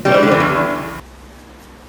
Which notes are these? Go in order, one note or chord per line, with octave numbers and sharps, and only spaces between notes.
G3
E3
D3
E3
E2